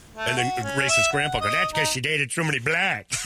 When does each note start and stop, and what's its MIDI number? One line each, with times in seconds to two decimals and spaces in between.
0.16 0.34 57
0.37 0.60 66
0.63 0.84 61
0.89 1.08 76
1.12 1.37 78
1.40 1.66 75
1.74 1.88 63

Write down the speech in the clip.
and then racist grandpa goes, "That's because she dated so many blacks.